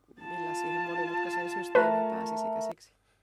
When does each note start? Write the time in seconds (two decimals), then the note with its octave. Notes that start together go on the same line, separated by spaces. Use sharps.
0.20 F4 A5
1.75 A3 A#4 B4